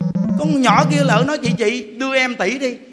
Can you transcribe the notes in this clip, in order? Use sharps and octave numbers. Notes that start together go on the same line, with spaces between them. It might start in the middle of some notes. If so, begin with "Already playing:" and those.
E3 F#3
F3 G3
A3
F#3 G#3
E3 F#3
E3 F#3
D#3 F3
E3 F#3